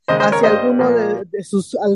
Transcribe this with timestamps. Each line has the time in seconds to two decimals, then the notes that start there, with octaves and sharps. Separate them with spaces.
0.08 D#2 C#3 G#3 C5 D#5
0.20 C5 D#5
0.32 A#4 C#5
0.43 G2 G3 A#3 C5 D#5
0.79 A#2 F3 A#3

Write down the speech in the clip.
hacia alguno de, sus